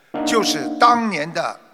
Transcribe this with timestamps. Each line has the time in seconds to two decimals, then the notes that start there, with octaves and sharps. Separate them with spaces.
0.14 A#3 D4 D#4 C#5 F5 F#5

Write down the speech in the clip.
就是当年的。